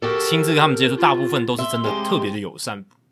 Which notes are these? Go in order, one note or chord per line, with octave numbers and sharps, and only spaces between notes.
F#4 G4 A4 A#4
F4
E5 C6
C3 G#3 G4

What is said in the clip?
亲自跟他们接触，大部分都是真的特别的友善，